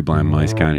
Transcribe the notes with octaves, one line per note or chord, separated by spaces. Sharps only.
G2
F#2
G2
A2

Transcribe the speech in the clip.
blind mice kind